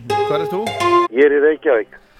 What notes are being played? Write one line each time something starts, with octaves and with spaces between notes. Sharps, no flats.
G#4
F5
F4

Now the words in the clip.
Hvað ert þú? ég er í Reykjavík.